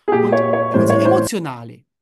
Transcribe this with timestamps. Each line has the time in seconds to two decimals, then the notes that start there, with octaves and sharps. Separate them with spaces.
0.08 G#4
0.12 A#2 F#3 G4
0.32 C#5
0.53 C#5
0.74 A2 E3 G3 C5
0.90 C#5
1.05 C5